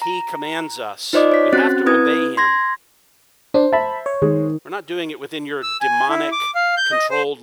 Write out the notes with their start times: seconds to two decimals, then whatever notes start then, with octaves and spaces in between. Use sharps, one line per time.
0.02 A#5
1.13 D#4 F4 C5 D5 D#5 D6
1.32 C#5 B6
1.53 C4 C#4 F#4 C5 F#6 A6
1.86 C4 E4 B4 D#6 G#6
2.37 C6 G#6 A#6
3.54 D4 C5
3.72 E5 A5 B5
4.06 C#5
4.22 D#3 G#3
5.63 E6
5.81 G#5
6.10 E4
6.32 D6
6.55 F5
6.77 G6
6.92 D#5
7.10 C5